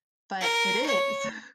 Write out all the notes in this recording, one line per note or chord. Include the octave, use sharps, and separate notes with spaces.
A#4
C#5